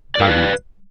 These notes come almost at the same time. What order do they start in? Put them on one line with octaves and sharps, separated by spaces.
D5 A#4 F5 B4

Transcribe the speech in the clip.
calibre.